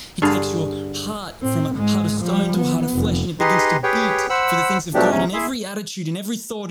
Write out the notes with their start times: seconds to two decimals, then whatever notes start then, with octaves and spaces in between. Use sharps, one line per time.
0.22 G2 D3 G#4 F5
1.40 A2 C4
1.74 G#2 G#3
2.21 F3 G3
2.57 B3
2.95 F1
3.40 D#4 G4 G#4 B4 D#5 C6
3.83 G4 G#4 B4 C#5 G5
4.30 C5 F#5 B5 E6
4.94 B2 F3 F#3 A3 D4 G4
5.10 E2 G#2 C3 C#4
5.33 E4 G#4 E5 C6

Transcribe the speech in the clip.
He takes your heart from a heart of stone to a heart of flesh and it begins to beat for the things of God in every attitude, in every thought,